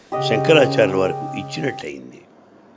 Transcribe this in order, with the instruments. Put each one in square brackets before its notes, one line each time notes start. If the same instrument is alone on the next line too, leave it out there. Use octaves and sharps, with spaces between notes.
[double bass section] C#3 [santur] G4 D#5 F#5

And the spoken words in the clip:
శంకరాచార్యుల వారికి ఇచ్చినట్లయింది.